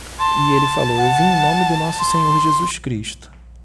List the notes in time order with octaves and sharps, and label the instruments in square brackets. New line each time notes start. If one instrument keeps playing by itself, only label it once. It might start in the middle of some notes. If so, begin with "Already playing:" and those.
[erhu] A5 [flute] C6
[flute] F#5
C6